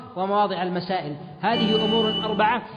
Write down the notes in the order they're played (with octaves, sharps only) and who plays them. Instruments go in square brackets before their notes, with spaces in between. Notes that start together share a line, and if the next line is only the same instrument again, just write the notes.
[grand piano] D1 D4 D7 [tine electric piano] F3 [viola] A3 G4 [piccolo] F#7